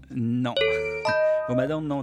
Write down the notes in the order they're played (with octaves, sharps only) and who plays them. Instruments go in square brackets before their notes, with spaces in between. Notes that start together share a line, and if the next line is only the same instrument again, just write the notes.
[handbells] A4 C#5 [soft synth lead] D7
[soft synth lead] D#5 [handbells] A5 B5 G6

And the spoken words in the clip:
non. Home Down, non.